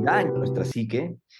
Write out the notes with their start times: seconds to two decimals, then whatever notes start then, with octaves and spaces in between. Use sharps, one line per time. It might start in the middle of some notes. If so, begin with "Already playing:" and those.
Already playing: A3 C4 E4 F#4 A4
0.11 C3 G4 B4
0.36 C3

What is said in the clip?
daño a nuestra psique,